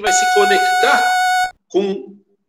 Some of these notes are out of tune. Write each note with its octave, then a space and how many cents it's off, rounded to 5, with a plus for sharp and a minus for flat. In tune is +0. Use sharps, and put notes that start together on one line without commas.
F#5 -10